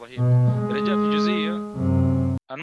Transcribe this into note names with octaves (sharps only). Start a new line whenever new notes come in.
B2
G#3
F#2 C3